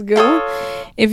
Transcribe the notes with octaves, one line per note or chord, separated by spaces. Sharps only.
F4 A4 C#5 D#6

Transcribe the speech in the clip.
a good one. If